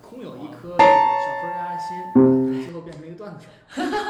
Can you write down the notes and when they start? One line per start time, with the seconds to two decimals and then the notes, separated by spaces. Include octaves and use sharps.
0.79 C#5 A5 A#5 C7
2.15 C3